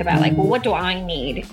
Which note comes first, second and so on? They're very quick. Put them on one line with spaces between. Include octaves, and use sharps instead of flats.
E3 D3 D#4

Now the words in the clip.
about like, well, what do I need?